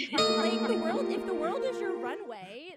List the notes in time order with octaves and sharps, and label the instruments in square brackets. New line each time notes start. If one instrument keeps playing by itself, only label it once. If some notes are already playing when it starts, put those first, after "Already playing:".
[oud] A3 A#3 F5 [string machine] F4 G4 A#4 [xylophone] A4 [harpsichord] D#5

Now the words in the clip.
like the world, if the world is your runway,